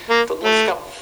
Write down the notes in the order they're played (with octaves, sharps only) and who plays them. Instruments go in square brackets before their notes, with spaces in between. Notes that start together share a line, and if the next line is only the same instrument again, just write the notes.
[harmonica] A#3
A3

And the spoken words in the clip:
todo mundo ficar